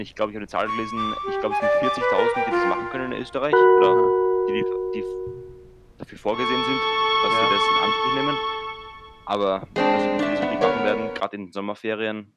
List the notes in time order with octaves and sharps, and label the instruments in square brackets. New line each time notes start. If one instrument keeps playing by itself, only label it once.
[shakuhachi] C#6
D6
G4
G#5
D5
D6
B4
A#4
G5
F4
[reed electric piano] F#4 A#4 B5 F#6
[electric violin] A4 C#6
[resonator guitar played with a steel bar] G#3 C4 D4
D4 E5
B3
B3 A#4 C#5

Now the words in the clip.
Ich glaube, ich habe eine Zahl gelesen, ich glaube, es sind 40.000, die das machen können in Österreich oder die, die, dafür vorgesehen sind, dass ja. sie das in Anspruch nehmen. Aber also wie viele es wirklich machen werden, gerade in den Sommerferien,